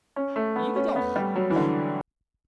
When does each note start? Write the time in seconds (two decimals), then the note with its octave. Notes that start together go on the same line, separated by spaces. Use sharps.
0.16 C#4
0.36 A3
0.56 B3
0.76 C#4
0.96 B3
1.16 G3
1.35 F#3
1.50 E3
1.56 D3